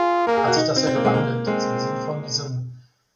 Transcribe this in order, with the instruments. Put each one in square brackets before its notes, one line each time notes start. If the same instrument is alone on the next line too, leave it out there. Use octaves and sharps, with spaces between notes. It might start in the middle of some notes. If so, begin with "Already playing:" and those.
Already playing: [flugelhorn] F4 [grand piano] G#4
[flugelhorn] A#3 [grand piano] A#4
[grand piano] G#4
F#4
D#4
C4
C4
A#3
G#3
A#3
[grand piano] G#3 [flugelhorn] C4